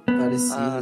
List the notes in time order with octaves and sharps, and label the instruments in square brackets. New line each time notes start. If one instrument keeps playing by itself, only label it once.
[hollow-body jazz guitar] B3